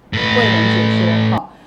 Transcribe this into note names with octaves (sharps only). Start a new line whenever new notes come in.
A2 B4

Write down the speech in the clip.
为人解说。哈，